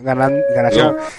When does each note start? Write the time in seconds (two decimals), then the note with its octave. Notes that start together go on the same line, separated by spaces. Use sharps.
0.12 C#5
0.70 D#4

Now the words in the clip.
ganan- Ganassi.